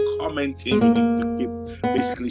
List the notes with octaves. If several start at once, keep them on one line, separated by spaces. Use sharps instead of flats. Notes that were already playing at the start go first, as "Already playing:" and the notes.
Already playing: G#4
G#3
A#3
A#3
B3
B3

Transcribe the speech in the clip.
commenting. We need to keep basically